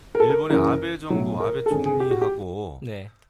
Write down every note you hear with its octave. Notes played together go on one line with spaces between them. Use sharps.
A#4
A4
A#4
F#1 F#2 C#3 E3 A#4
B1 A2 F#3
A#4
A4
G#1 F#2 D3 G#4
G#4
G4
F#4
G4